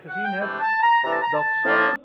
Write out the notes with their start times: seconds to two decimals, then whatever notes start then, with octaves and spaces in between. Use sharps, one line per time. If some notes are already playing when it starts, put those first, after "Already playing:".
0.08 F#5
0.24 G5
0.39 C3 E3 A3 D4 G5
0.60 A5
0.81 A#5
1.02 C3 E3 A3 D4 A#5
1.12 A5
1.22 A#5
1.33 A5
1.64 A2 F3 A#3